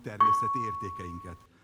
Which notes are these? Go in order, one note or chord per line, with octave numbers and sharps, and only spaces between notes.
C#6